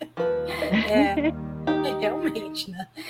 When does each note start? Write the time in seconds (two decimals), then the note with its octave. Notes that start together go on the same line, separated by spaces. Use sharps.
0.17 D#2 D#3 F3 G3 B4
0.62 D#5
1.67 D#4 G4